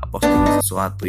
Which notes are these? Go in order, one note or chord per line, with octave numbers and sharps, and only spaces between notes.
B3 D4
D#4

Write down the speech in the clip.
posting sesuatu